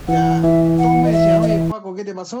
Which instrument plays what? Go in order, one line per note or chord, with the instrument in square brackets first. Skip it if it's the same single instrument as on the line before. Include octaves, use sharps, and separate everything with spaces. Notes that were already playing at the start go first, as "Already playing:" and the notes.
[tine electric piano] E3 [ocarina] F#5
[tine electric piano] E3 [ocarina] E5
[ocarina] F#5
D#5
E5
D#5
E5